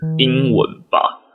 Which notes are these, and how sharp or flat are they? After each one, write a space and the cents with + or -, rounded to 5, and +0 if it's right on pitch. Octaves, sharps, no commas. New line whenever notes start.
D#3 +40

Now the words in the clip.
英文吧？